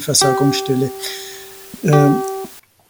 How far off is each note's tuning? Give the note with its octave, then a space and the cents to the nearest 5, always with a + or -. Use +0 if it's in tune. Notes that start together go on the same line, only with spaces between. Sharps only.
G4 -20
G4 -30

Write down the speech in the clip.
Versorgungsstelle äh,